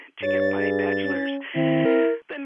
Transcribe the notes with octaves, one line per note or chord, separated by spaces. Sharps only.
G2 C#5 A6
G#4
C#4
D#3 C4 E4
A#4